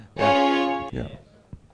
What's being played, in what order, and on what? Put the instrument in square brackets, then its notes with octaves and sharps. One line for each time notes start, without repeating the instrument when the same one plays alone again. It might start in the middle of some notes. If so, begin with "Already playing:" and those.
[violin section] C#4 F4 G#4 C#5